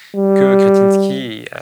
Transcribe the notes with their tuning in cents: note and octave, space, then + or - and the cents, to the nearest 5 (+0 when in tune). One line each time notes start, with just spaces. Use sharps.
G3 -5